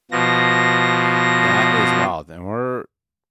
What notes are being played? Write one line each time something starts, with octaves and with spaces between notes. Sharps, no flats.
B2 F3 A#6